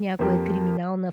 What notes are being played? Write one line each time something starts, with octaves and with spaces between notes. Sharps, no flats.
F2 F3 A#3 G4